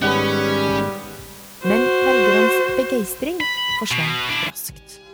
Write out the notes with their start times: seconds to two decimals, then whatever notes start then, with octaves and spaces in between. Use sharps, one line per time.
0.02 G#2 D#3 G3 G#3 B3 C#4 F#5
1.63 F#4 C5
3.41 B5
3.91 B2
4.29 D4 E4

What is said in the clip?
Men velgernes begeistring forsvant raskt.